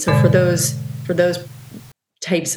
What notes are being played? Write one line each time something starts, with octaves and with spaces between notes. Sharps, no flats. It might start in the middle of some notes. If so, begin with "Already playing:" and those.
G#2 B2 D3 G#3 D5 A6